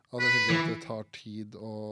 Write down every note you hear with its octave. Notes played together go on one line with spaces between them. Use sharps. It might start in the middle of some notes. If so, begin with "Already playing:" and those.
B4
E3